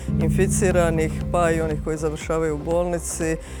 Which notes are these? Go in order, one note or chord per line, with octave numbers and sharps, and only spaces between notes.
G#1 E2 D3 E3 G#3